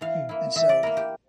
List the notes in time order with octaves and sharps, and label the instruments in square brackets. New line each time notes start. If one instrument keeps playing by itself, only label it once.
[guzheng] E3 F5
A#3 E4
E3 E5
D5
A#3 E4 A#4
G4